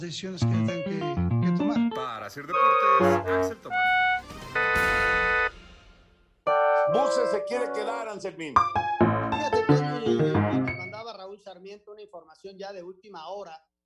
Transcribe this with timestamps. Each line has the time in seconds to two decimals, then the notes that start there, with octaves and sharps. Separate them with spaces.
0.42 A#2
0.54 A2
0.68 C#5
0.86 G3
1.01 F4
1.17 F2
1.31 A#2
1.42 F3
1.60 D4
1.76 A#3
1.91 A4
2.53 A#4 C5 C#5 C#6 D#6
3.00 G2 F#3 F4 G#4
3.23 F#2
3.72 F#5
4.55 A4 B4 D#5 F#5
6.47 A4 D5 F#5 G5
6.89 E4 C5
7.52 C#4 F#4 B4
8.56 D6
8.76 G#5
9.01 A1
9.32 A5
9.53 A4
9.69 D3
10.06 A#2
10.19 D#3
10.35 G#2
10.52 C3
10.68 C#7